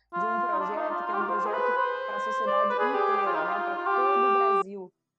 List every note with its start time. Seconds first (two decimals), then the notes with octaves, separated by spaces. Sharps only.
0.13 F4
0.53 D#4
0.60 D4
0.76 D#4
0.91 F4
1.07 F4
1.14 G4
1.21 F4
1.30 C5
1.46 G#4
1.54 B4
1.77 C5
2.47 D5
2.70 B4
2.79 G#4
2.94 G4
3.17 G4
3.26 F4
3.35 D#4
3.44 F4
3.78 F4
3.87 G4